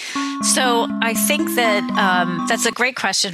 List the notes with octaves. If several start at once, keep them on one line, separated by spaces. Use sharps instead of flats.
C#4 C#6
G#3
C#4
G#3
G#3
E4
B3 C6
G3
C#6
C6
B3
B3 C#6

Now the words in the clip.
So I think that um, that's a great question.